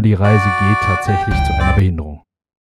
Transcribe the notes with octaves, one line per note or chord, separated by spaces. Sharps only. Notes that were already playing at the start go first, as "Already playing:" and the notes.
F#4 D5
G4
C#2 E4 G5
C4 D5 D6